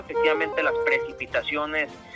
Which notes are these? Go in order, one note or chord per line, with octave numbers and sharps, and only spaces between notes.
A#4
G#4
C5
A#4
A#4